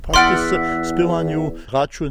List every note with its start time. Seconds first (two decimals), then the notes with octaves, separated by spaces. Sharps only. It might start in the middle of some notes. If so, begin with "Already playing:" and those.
0.14 E2 D5 E5 F#5 C6 F6 D7